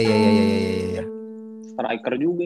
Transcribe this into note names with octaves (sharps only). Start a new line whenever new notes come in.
A3 A#3 G#4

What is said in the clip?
iya iya iya iya iya. Striker juga